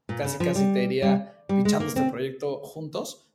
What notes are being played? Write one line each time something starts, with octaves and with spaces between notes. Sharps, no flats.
A#2
C#3
F3
G3
G3
G3
G#3
A#3
C4